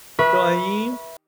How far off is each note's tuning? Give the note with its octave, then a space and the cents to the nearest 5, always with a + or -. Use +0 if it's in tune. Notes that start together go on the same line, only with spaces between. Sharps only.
B4 -25 E5 +0 C#6 +0